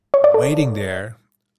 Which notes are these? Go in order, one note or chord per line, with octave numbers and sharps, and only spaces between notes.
C#5
D5
A4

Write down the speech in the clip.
waiting there